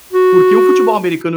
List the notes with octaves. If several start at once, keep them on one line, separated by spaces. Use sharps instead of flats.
F#4